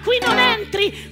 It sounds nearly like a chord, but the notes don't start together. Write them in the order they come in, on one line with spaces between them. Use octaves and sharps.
F#4 C4 G#3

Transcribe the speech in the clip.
qui non entri,